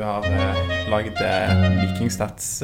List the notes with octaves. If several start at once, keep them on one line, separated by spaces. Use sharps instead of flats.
F2 D#5
C#5
C#5
D#5
F5
F#5
F#2 F5
D#5
F5